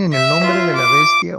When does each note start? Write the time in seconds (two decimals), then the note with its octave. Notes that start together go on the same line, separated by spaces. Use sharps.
0.13 E5
0.44 F4
0.75 D6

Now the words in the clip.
en el nombre de la bestia